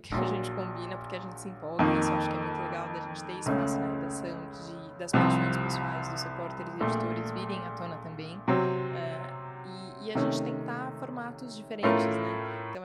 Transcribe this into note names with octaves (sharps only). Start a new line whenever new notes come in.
A#1 A#2 F#3
F2 D#3 A#3
C#2 C#3 A3 C#4
C2 C3 F3 C4
A#1 A#2 A3
C3 F#3 C4
C3 D#3 A3 C#4
A2 A3 C#4 F4 A#4